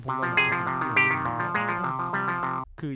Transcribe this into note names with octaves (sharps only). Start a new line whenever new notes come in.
C3
F3
C3 G#4
F3
C3
D#3
C3 G4
D#3
A#2
F3
A#2 G#3
F3
C3
F3
C3 G3
F3
C3